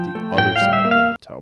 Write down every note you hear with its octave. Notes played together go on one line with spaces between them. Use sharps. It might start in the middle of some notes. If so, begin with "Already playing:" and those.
Already playing: F3 G5
A3
A2 G5
F5
G3
E5
A#3
F5